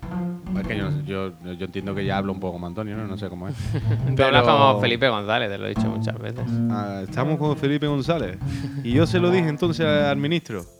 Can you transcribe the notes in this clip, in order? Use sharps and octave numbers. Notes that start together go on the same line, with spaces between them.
E3
F3
F#3
F3
E3
D#3
D3
E3
D#3
D3
B2
G2
G#2
A2
A2
C3
A#2
A2
B2
A#2
D#3
E3
E3
D#3
D#3
E3
D#3
C#3
G#2
A2
A#2
B2
A#2
G#2
G2
G#2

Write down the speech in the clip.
es que yo, yo, yo entiendo que ya hablo un poco como Antonio, ¿no? No sé cómo es. Tú hablas como Felipe González, te lo he dicho muchas veces. Ah, estamos con Felipe González. Y yo se lo dije entonces al ministro.